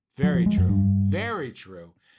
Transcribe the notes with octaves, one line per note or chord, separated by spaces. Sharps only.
F#3
F3
G#3
F#2
G2